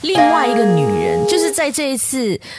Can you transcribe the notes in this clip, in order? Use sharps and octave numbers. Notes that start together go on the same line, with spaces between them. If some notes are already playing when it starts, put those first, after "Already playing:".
A#3 G#4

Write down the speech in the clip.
另外一个女人，就是在这一次